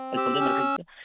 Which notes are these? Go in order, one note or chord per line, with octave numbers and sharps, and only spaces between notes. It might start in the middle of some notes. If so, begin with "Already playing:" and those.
Already playing: C4
G4 E6
C#4